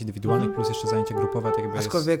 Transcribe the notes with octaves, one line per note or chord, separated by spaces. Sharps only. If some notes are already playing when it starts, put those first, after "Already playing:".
G4
A4
A4
G4
A4